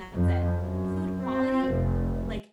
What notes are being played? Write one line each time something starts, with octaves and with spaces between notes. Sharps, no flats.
F2
F#2
C4
F1